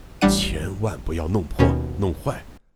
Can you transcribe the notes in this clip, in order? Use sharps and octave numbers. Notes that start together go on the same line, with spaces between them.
A1 G3 D4 F#5 D#7
D#2 B2 C#4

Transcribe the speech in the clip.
千万不要弄破、弄坏，